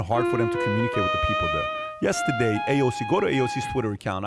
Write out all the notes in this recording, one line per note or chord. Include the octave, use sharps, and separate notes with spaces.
F4
B4
D#5
F5
G#5
G#5
G#5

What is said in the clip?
hard for them to communicate with the people there. Yesterday, AOC, go to AOC's Twitter account.